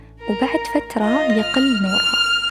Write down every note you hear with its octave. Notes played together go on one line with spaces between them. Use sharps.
A#4
F4 D#5
F6
F6